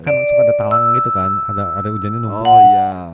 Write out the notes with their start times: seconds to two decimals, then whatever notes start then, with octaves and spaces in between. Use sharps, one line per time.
0.07 D5
0.71 E6
2.45 F#5